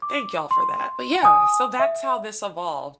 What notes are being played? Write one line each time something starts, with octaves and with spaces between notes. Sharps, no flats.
D6
C6
G#5 D#6
E5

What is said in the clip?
Thank y'all for that. But yeah, so that's how this evolved.